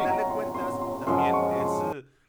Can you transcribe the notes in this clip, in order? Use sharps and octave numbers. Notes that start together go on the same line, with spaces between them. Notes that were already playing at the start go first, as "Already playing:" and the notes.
Already playing: C3 D#3 F#3 C#4 C6 C#6
A#5
C6
C6
C6
F#2 F3 G#3 C#4 C6
C#6
C6